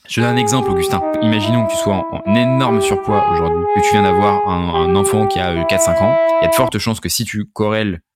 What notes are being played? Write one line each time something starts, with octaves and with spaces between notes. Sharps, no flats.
G#4
G4
D#4
E4
E4
G4
G#4
G#4
G4
E4